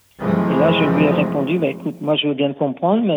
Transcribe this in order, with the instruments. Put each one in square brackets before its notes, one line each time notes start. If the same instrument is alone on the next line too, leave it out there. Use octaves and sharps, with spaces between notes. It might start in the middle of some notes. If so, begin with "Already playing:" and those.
[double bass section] F#2 C3 E3 F3 G#3 A3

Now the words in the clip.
Hmm. Et là, je lui ai répondu, ben écoute, moi je veux bien te comprendre, mais